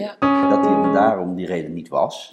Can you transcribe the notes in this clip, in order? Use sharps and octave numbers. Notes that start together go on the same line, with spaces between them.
C#4 D#6
C#4
G#3
C#4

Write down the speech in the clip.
Ja. Dat hij hem daarom die reden niet was.